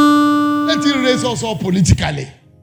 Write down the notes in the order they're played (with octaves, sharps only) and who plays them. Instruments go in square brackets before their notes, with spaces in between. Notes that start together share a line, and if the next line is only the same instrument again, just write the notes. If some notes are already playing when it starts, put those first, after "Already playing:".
Already playing: [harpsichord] D4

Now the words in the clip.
Let it raise us up politically.